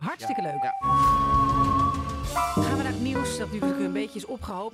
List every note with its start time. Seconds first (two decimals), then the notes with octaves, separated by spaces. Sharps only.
0.24 G5
0.82 C#2 C#3 C#6
2.36 F5 B5 C6 D6 E6
2.57 G2 D#3
3.15 D#2 B4
3.62 C#4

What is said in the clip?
Hartstikke Ja. leuk. Ja. Gaan we naar het nieuws dat nu natuurlijk een beetje is opgehoopt.